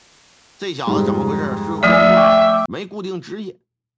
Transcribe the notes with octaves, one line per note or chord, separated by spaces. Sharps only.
F2 G#2 G3
F3 A3 D5 E5
G5 C#6 D6